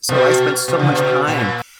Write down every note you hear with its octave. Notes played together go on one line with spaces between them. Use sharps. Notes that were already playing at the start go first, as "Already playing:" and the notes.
B2
B2
C#3
B2
A#2